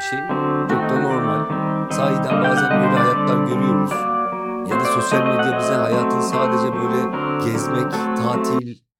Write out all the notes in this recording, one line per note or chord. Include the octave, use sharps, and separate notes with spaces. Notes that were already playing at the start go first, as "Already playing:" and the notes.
Already playing: G4
D3 F#3 C4
D#3 A3 C4 F#4
D#4
F#4
D#3 A3 C4 D5
D#3 G3 C4
D#3 G3 C4 D#5
D3 G3 A#3 D#5
G5
F#5
D3 G3 A#3 D#5
C5
D5
D3 G3 C4
D3 G3 C4
F#3 A#3 D5
F#3 A#3
F#3 A3 C4 C5
D5
C5
F#3 A3 C4 D#5
D#5
F#5
F#3 A3 C4 D#5
F#3 A3 C4
F#3 A3 C4 C5
F#3 A3 C4
D3 F#3 C4 A#4
D3 F#3 C4
F#3 A3 C4 A4
F#3 A3 C4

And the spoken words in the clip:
şey. Çok da normal. Sahiden bazen öyle hayatlar görüyoruz. Ya da sosyal medya bize hayatın sadece böyle gezmek, tatil,